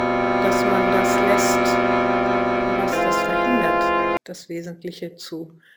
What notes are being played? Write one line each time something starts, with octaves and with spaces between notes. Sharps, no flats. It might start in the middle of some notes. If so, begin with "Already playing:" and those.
Already playing: B2 G3 C4 F4
E3 G#3 C4 F4